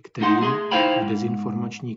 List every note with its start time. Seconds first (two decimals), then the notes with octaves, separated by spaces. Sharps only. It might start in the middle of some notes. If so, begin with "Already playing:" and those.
0.21 A3 D#4 F#5 C6
0.41 A3 G#4 B5 C6
0.71 D#4 E4 C5 F5 G5 B5
1.02 G#2